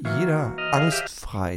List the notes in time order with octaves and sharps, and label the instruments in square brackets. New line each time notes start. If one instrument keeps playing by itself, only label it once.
[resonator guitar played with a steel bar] E3 A#3 F#4
[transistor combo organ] D#5 F6
[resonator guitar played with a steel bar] G#4 C#5 F5
[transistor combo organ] G4 E5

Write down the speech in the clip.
jeder angstfrei